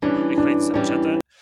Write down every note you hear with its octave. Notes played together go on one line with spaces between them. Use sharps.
E3 G3 C#4 D4
D4
E3 G3 C#4 D4